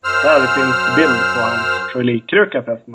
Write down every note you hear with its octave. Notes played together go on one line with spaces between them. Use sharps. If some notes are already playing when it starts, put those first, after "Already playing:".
F#2 C5 E6 F6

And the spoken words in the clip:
där finns bild på hans Troy Lee-kruka förresten